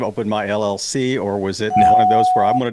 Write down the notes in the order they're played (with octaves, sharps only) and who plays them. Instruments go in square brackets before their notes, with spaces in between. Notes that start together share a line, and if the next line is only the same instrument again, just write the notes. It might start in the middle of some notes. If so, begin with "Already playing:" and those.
[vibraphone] F#5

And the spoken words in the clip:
opened my LLC or was it no. one of those where I'm going